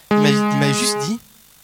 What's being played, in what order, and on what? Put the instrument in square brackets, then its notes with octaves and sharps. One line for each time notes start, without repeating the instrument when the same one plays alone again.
[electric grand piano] G#3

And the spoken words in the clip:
Il m'a juste dit